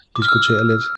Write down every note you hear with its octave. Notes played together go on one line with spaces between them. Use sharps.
D6
F6
E6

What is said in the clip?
diskutere lidt.